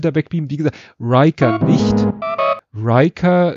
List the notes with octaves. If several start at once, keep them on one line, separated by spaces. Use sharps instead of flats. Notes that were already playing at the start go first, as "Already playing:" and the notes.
E4 F5 C#6
C3 D#3 E3 G3 B3
G#2 G#3 A#3 B3
E5 D6
C#5 D#5 E5 C#6 D#6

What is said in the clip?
da wegbeamen. Wie gesagt, Riker nicht Riker